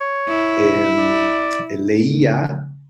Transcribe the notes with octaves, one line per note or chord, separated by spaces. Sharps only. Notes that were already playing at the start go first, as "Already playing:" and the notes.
Already playing: C#5
E4
D5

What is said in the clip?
Em, leía